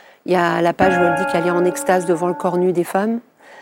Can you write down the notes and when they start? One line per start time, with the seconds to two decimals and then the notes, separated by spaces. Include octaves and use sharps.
0.82 D4 C#5 F5 G#5